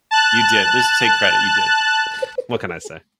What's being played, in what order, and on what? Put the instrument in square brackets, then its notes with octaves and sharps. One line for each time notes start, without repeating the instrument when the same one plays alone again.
[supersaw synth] A5 F#6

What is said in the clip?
You did. Let's take credit. You did. What can I say?